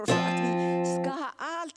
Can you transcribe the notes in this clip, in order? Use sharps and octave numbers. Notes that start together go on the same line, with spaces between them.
F3 C4 F4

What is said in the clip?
och så att vi ska ha allt